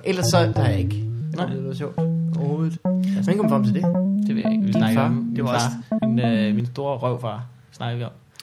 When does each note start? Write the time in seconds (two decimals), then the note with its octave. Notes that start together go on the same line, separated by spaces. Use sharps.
0.23 A#2
0.34 A#2
0.44 A2
0.56 A2
0.66 G2
0.78 F#2
0.88 G#2
0.99 A2
1.10 A#2
1.21 D#3
1.32 E3
1.43 F3
1.98 E3
2.85 F#3
3.07 G3
3.29 G#3
3.43 A3
3.58 G#3
3.73 F#3
3.83 F3
3.94 F#3
4.05 G3
4.16 G#3
4.31 A3
4.45 A3
4.60 G3
4.75 A3
4.89 A#3
5.92 A3
6.02 A3
6.13 A#3
6.24 A#3
6.35 G#3